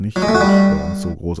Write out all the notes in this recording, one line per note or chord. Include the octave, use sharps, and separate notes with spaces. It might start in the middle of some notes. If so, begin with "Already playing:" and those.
F#3
G#3
A3
F#4
G3